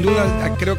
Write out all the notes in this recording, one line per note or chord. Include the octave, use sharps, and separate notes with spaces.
A3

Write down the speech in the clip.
duda creo